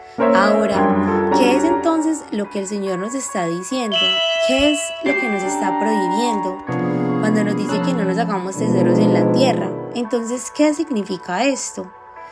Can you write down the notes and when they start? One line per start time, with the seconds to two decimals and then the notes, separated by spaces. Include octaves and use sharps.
0.18 A#3 C#4 A#4 C5 C#5 E5
0.75 F#2 G3 D4 G5 C6 G#6
1.07 F4 A4
1.31 C#4 D4 F#4 G4 A#5
3.92 E5 E7 F#7 G7
5.06 G4 C7
5.43 C#4 D4 A#5
6.68 C3 F3 A#3 B3 D4 G#4
7.69 F3 C#4 A5 A#5 E6 F#6
8.55 B2 D#3 F3 G#3 B3 D4